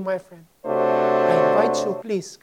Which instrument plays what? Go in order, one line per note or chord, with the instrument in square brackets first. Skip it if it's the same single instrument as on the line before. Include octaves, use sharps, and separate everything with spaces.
[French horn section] C3 A3 D4 F#4 C5 C#5